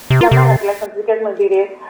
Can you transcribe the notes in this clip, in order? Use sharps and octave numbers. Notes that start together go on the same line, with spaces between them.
C3
F4
C3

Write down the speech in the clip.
για μένα τουλάχιστον τις δικές μου εμπειρίες.